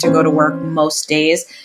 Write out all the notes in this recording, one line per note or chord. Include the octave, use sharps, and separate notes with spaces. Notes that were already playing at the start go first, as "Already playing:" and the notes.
E3 C4 C#4 C5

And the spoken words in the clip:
to go to work most days